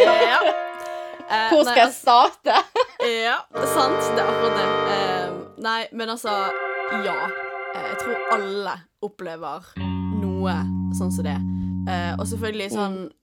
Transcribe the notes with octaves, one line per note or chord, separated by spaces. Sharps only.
F4 C#5 D#5 F5 B5 F6
G2 D3 A#3 D#5
G4 C5 F5
F#2 F#3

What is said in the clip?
ja. Eh, Hvor nei, skal jeg starte? Ja, sant. Det er akkurat det. Um, nei, men altså Ja. Eh, jeg tror alle opplever noe sånn som det. Eh, og selvfølgelig sånn